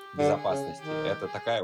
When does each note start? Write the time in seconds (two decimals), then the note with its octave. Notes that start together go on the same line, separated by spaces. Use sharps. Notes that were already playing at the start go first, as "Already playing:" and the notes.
Already playing: G4
0.18 D3
0.33 G#4
0.50 C#3
0.80 D#3 G4
1.27 G#4